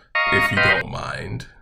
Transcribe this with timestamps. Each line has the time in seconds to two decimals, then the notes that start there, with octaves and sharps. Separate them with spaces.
0.15 D#5 F5 A#5 C#6
0.57 B4 D#5 F5 G5 C6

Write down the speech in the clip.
if you don't mind.